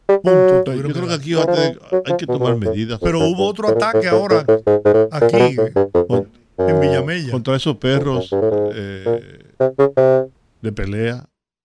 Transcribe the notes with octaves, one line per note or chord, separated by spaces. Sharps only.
G3
F#3
E3
F3
E3
F#3
F3
B2
B2
A#2
A2
F2
F#2
G2
A2
A#2
A2
A2
A2
A2
G#2
G#2
A2
A#2
A#2
B2
A2
G2
F2
G2
F#2
F2
F#2
G2
A2
G#2
A#2
C3
C#3
C3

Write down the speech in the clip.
puntos. Yo creo que aquí va a tener- hay que tomar medidas Pero hubo otro ataque ahora aquí eh, con- en Villamella. contra esos perros eh, de pelea